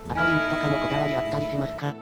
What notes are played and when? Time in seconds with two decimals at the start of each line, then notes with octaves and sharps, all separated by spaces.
0.15 D#4 E4 G#5 F6
0.90 E5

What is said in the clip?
あとリンスとかもこだわりあったりしますか？